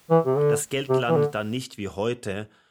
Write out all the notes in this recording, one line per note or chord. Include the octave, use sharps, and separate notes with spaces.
E3
C3
D3
C3
E3
D3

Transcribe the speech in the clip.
Das Geld landet dann nicht wie heute